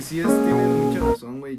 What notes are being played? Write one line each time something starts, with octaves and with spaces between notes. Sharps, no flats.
G#3 A#3 C#4 G#4
B2
B1 A#4